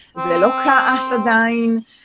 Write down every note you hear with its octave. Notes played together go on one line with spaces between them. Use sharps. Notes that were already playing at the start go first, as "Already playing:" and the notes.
C4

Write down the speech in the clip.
זה לא כעס עדיין,